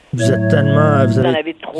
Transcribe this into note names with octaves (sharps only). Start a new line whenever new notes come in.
A2 F#3 A3 C#5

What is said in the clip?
Vous êtes tellement, vous Vous en avez, avez trop.